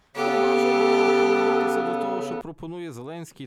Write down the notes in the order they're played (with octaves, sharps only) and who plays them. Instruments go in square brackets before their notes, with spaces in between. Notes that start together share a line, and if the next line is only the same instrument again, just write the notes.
[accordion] C#3 [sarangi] B3 [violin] G4 [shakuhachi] A4